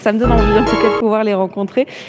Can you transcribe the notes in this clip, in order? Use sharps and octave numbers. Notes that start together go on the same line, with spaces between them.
G#1 C3 E3 G#4 E6
G#5 A5
E4 A#4 D5 C6 C#6 F6
G#4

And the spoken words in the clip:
Ça me donne envie en tout cas de pouvoir les rencontrer.